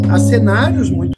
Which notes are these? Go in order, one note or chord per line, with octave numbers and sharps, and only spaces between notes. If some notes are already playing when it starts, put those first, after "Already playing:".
Already playing: G#2 C#4
C#4
C#4
F2
C#3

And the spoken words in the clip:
a cenários muito